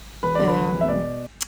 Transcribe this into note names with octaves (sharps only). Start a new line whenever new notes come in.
E1 B4
D3 D5
B4
E1
E1
E5
B2 D5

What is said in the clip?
ehm,